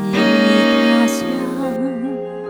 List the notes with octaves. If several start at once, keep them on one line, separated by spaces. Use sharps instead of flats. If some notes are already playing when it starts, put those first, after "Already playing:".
A#3 C#4 D#4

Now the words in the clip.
丽他乡。